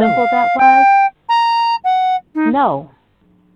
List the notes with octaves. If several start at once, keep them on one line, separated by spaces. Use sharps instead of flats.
F5
G5
A#5
F#5
D#4